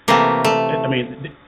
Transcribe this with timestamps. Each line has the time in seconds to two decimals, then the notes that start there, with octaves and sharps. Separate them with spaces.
0.08 C3 E3 A3 A#3
0.44 A3